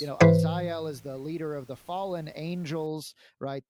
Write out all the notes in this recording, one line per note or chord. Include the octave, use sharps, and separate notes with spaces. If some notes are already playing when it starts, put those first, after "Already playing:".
G#2 E3 B4 C5